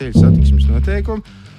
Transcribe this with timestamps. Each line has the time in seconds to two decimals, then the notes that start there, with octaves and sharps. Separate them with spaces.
0.15 A1 G2 E3 A#3
0.39 C#2